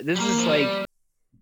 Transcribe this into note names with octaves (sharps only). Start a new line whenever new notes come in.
G3
A#3
F3
G3